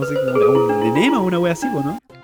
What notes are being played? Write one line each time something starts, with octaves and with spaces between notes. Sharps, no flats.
B4
C5
B4
G#4
A4
E4
D4
E4
F4
E4
D4